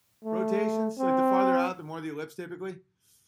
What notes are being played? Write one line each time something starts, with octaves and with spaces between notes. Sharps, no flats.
A3
C4